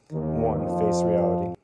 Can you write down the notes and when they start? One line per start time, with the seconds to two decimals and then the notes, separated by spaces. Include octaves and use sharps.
0.12 D#2 D#3
0.55 F2 F3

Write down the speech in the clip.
1. Face reality.